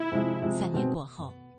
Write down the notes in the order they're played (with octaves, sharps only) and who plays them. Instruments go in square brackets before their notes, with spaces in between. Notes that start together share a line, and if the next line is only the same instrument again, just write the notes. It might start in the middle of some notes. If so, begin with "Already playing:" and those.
Already playing: [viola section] E4
[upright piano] C3 F3 G#3
C3 F3 G#3
B2 G#3 C4